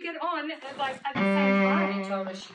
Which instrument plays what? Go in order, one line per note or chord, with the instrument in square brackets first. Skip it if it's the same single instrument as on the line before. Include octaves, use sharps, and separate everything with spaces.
[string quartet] G3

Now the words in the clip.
get on like at the same And time. you told her she